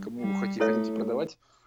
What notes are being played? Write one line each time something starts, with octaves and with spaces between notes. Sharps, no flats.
G3
A3 E4 A4 C#5 E5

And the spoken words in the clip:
кому вы хотите, хотите продавать,